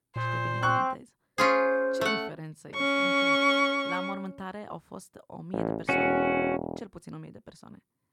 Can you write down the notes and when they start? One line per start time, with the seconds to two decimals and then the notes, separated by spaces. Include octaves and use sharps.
0.16 A#2 C5
0.63 C4 C#6 F#6
1.38 C#4 F4 G#4 C5
2.01 A3 F#5
2.75 C#4 C#6
5.53 A1
5.89 E1 C#4 F#4